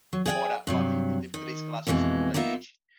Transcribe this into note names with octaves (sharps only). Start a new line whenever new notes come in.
F#3
G#4 D5 E5 F5 G5 G#5
G2 C3 F#3
D#3
F2 B2 E3 G3 G#3
A#3 B3 D#4 F4 E5